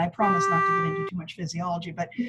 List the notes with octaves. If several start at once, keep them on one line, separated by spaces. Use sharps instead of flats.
G4